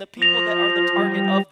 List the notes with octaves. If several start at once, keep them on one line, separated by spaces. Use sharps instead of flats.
F3 A#6 F7
G3